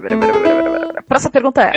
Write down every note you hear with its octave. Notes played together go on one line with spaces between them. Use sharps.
A3
A4
G#4
E4